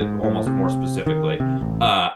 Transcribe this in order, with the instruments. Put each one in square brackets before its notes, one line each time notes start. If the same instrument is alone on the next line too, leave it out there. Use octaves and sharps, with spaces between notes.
[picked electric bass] G#2
A2
C3
D#3
C3
A1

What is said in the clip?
it almost more specifically. Uh,